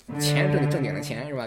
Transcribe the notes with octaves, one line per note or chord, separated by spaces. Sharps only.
D3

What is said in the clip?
钱正经正经的钱是吧？